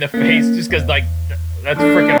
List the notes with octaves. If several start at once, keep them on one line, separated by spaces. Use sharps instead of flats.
A#3 C#4
E2
E3 A3 D4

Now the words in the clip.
the face just cuz like that's freaking